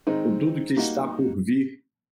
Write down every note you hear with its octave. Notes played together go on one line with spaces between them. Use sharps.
D#3 G#3 C4 D#4
G3 A#3 D#4 F#4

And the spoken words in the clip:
com tudo que está por vir